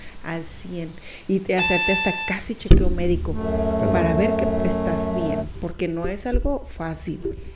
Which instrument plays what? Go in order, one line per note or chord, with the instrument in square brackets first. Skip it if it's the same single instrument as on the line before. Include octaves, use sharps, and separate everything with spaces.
[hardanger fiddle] A5
[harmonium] F#2 A3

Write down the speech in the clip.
al 100. Y hacerte hasta casi chequeo médico para ver que estás bien. Porque no es algo fácil.